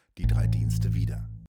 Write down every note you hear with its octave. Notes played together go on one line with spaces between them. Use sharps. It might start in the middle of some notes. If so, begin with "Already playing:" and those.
A1